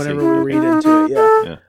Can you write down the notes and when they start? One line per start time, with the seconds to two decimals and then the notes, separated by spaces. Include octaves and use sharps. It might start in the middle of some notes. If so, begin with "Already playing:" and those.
0.20 E4
0.52 D#4
0.62 E4
0.73 D#4
0.84 D#4
1.15 A4